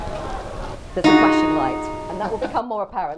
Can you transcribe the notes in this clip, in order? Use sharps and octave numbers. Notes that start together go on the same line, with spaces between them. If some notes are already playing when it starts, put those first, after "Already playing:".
D#4 F4 F#4 G#4